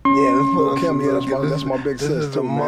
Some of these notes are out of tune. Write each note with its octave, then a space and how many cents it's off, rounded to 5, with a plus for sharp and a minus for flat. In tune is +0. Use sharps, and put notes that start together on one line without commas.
C#4 +0 C6 +35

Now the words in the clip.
Yeah, let's put Lil on Kim, some yeah, that's my- that's my big this sis is too, a man.